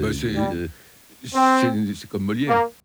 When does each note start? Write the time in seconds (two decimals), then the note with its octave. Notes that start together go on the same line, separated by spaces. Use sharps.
0.35 G3
1.34 C4
2.48 A#3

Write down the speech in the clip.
Bah, c'est comme Molière.